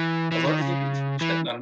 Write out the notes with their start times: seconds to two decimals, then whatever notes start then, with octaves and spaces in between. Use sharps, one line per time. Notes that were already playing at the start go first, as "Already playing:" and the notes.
Already playing: E3
0.32 E3
0.46 D#3
0.61 C#3
1.21 E3